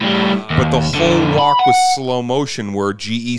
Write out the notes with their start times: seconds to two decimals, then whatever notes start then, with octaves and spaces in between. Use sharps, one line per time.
0.01 A2 G3
0.50 D#2
0.94 F2 D3
1.39 B5
1.59 F#5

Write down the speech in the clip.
Wow. But the whole walk was slow motion where G.E.